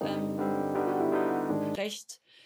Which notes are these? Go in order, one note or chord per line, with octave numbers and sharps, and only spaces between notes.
G2 D3 G3 C4 D#4
G2 D3 G3 C4
D3 G3 B3 D#4 G4
F#4
E4
D3 G3 B3 D#4
G#2 D#3 G#3 D4